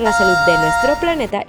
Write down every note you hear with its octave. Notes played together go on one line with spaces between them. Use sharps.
F5 A#5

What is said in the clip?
la salud de nuestro planeta